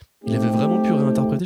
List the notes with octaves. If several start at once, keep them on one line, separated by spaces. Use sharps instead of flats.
A3 C4 D#4 G4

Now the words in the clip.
Il avait vraiment pu réinterpréter.